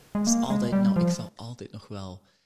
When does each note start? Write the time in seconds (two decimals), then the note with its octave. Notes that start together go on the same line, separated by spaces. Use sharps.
0.15 G#3
0.27 A#3
0.50 G#3
0.72 G3
0.96 F3